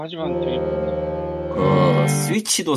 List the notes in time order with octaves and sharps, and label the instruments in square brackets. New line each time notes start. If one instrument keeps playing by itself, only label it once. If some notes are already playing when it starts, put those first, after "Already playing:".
[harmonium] D#2 F3
[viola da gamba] D3 G3 A#3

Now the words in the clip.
하지만 되게 무겁나 보네. 그, 스위치도